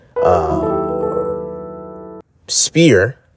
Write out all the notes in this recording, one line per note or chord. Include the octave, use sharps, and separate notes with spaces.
B4
A4
G4
F#4
D#2 D#3 F#3 E4
A4
G4
B4
A4
B4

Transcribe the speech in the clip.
uh, sphere,